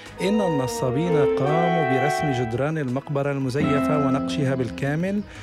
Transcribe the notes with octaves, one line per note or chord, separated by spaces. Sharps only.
B3 A#5
A#3
C4 A4
F#4 E5 G5
F2 C4 E5